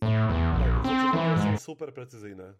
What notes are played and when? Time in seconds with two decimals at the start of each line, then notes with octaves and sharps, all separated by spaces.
0.02 A2
0.30 E2
0.53 A#1
0.84 C4
1.13 E3
1.36 G#2